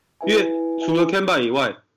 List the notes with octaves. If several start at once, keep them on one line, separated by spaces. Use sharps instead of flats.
E4 B4 E5 G#5
E4 B4 E5 G#5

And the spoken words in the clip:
因为除了 Kemba 以外，